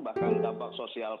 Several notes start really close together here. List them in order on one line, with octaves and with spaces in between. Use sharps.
G4 F3 A3 G#4